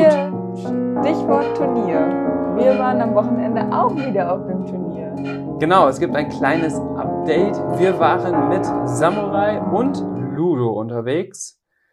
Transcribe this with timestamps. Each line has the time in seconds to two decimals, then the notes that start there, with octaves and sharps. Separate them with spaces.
0.01 F#3
0.32 A#2
0.65 B3
0.96 A#1
1.28 A#3
1.60 F3
1.93 C#4
2.25 F2
2.57 G#3
2.88 B2
3.21 B3
3.52 C#2
3.85 C#3
4.17 F2
4.48 F#3
4.81 F#1
5.13 C#3
5.45 D#2
5.77 F1
6.09 F1
6.40 C#3
6.73 F2
7.04 F3
7.37 F#1
7.68 F3
8.01 A#2
8.33 A#1
8.65 A#1
8.98 D#3
9.30 G#2
9.60 F#3
9.93 A#1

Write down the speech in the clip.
Hier, Stichwort Turnier. Wir waren am Wochenende auch wieder auf dem Turnier. Genau, es gibt ein kleines Update. Wir waren mit Samurai und Ludo unterwegs